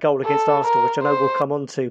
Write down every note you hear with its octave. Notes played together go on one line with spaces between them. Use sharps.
A4
A#4
C5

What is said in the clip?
goal against Arsenal, which I know we'll come on to.